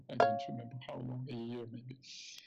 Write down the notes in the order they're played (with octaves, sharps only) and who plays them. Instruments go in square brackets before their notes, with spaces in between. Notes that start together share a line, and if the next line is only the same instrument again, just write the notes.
[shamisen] C#5 F5